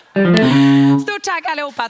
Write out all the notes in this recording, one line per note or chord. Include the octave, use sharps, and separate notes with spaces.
G3
F3
A3
C3
C#3